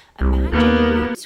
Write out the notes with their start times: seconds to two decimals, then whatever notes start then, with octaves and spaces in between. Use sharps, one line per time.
0.21 C2
0.52 D#2 A#3 B3